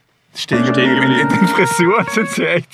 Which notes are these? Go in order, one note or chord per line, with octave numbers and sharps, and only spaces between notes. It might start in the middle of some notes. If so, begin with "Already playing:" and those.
A3 C#4 D4 D5
A#4
C#5